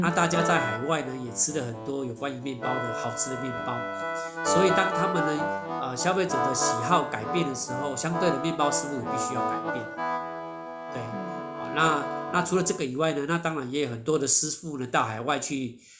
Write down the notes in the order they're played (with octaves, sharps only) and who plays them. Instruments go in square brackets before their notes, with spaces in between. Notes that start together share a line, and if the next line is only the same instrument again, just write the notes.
[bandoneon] G2 A4 D5
E3 A4 D5
G2 B4 E5
G2
D3
G2
G2
A2
A2
A2
A2
D3 B4 E5
D3
D3
E2
G2
G2
E3
E3
B4
G2 A4 D5
E3 B4 E5
E3 A4 D5
E3 D4 G4
G2 D4
E3
B3
E3
D4
G2
D3 B3 E4
D3
B3 E4
D3
D4
E2
D3 B3
G2
G2 D4
D3
E3 B3 E4
E3
E3 D4
E2
A2 B3
A2
B3
E3
D4
E3
E3 B3 E4
E2
E3
E3
D3
D3
E2
E2
D3
D3
G2
D3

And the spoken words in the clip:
那大家在海外呢也吃了很多有关于面包的好吃的面包，所以当他们呢呃消费者的喜好改变的时候，相对的面包师傅也必须要改变对，嗯。好，那那除了这个以外呢，那当然也有很多的师傅呢到海外去